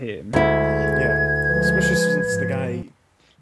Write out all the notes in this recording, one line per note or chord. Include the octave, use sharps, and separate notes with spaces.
D2 G#3 E4 G#6
F3 G#3 B4
G#2 F3